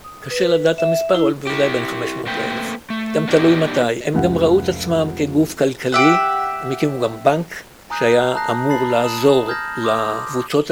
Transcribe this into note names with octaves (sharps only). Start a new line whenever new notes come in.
D#6
B4
E5
E4
E4 G4
A3 A#3 C4 B4 G5
A3
B3 D4 D#4 F4 G4
F1 C#2 C3 F#5
G4 E5 F#5
G#5 A#5 D#6 F#6 G6 C7
A5 A#5 D#6 F#6 A#6 C7
A5 B5 A6 C7 F#7
D#6 E7 F#7
D#6 F6 G6 G#6 A#6
C6 D6 D#6